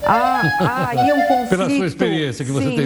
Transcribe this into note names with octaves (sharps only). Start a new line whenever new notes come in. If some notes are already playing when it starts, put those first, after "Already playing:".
D5
F5
F#5
G#5
F#5
D5
F5
F#5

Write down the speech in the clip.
Há, há aí um conflito. Pela sua experiência que você sim.